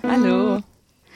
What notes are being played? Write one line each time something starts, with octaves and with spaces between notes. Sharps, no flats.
B3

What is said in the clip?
Hallo.